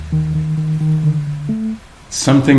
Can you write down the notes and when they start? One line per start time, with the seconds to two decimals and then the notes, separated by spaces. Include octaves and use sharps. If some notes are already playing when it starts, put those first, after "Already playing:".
Already playing: D#2
0.12 D#3
0.35 D#3
0.58 D#3
0.80 D#3
1.04 D3
1.27 D3
1.49 A3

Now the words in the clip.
something